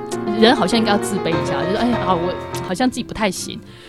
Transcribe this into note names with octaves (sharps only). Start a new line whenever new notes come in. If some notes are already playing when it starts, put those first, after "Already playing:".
Already playing: A#2 F3 F#4 G#4
A#2 F3 F#4
F4
F4
F#4
G#4
A#2 F3 A#4
F#4
F#4
G#4
F2 C3 F3 C5
C#5
D#5
F4
F2 C3 F3 D#5
C#5
C3 F3